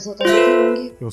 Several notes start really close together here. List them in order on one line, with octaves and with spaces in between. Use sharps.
C5 F4 E5 A4 B4